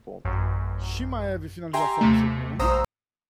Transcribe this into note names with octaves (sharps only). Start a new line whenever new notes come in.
A1 F#2
G4 E5 G5 G#5 A#5 C6
D#2 C3 A3
A#1 G2 C5 A#5 D#6 E6